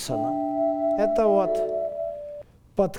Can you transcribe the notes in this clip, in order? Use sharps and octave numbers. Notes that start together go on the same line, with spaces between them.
D4 E5 G5
D#4
F#4 A4 D5
D5